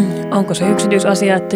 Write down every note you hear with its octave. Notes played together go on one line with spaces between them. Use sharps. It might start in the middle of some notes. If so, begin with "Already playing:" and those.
Already playing: E3 G#3 B3
F3 G#3 C4